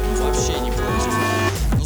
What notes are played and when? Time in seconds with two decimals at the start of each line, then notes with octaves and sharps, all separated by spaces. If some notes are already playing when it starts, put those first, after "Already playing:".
Already playing: G#3 F#4
0.14 F#4
0.24 A4
0.35 B4
0.56 A4
0.77 G#3 F#4
0.88 A3
0.98 B3 F4
1.09 A3
1.20 D4
1.30 F4